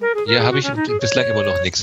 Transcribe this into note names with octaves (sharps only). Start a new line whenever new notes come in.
A#4
G#4
A#4
G#4
F#4
C#4
D#4
G#4
C#5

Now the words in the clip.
Ja, habe ich und bislang immer noch nichts.